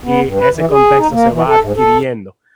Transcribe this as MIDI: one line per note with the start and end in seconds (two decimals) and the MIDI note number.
0.04 0.20 59
0.24 0.39 43
0.40 0.49 71
0.54 0.65 52
0.70 0.98 68
0.98 1.07 63
1.11 1.27 58
1.32 1.42 52
1.48 1.59 69
1.61 1.72 44
1.76 1.98 69